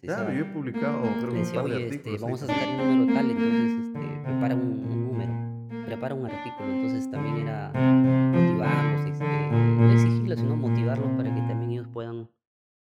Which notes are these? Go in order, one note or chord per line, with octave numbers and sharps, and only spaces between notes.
G3
A#3
A#3
F3
D4
C4
A#3
A#3
D3
C3
A#2
A#2
A#3
D4
C4
D3
C3
C3
F3
D3
D3
A#2
A#2
A#2
A#2
C3
A#2